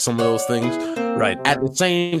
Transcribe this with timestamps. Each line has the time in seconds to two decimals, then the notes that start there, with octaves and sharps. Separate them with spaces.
0.18 C#5 D5 F#5
0.62 E4 G#4 B4
0.96 A#3 C4
1.37 C3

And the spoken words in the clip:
some of those things. Right. At the same